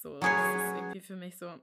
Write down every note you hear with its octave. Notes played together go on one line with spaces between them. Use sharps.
F#3 C#4 G#4 B4 C#5